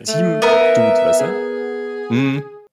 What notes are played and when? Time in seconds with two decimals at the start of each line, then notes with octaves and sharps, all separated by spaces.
0.08 A3
0.42 B3 A#4 E5
1.19 G#4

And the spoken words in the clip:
Team-Dude, weißt du? Mhm.